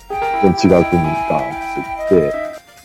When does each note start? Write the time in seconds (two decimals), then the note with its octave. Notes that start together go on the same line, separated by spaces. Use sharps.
0.10 G#4 G5
0.22 A#4
0.34 E4
0.46 G4
0.57 E4 G5
0.69 D#4
0.81 E4
0.92 E4
1.04 E4 G#5
1.39 E5
1.51 G5
1.98 D#5
2.34 D#4 E5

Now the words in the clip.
全然違う国にガーンって行って、